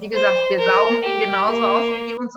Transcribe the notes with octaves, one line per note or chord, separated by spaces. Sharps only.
C5
A#4
G4
A#3